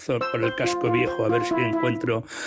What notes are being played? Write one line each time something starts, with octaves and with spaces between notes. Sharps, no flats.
C5 E6
C5
F4
F4
C5
F4
E4
E4